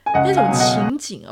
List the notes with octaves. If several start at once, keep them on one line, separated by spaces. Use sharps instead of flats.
G#5
C#2 D#5 F#5
F5 G#5
B2 F#3
D#5 F#5